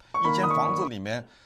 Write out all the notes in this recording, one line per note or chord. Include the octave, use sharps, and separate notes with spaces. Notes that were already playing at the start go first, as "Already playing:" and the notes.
C#6
D#3 A#3 B5
D#6
C#6
C#6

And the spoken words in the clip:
一间房子里面